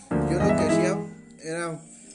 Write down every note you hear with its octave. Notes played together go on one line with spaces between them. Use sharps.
D2 D3 F3 A#3
G2 E3 G#3 B3 D#5
E5
D#4 D#5
E3 G#3 E4 E5